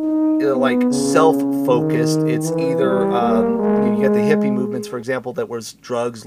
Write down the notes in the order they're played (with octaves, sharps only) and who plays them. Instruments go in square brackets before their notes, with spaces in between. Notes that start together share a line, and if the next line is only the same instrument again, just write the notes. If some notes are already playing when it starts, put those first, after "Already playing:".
Already playing: [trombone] D#4
B3
C#3
C#3
D#3
E3
G3
A#3
G#3
G#3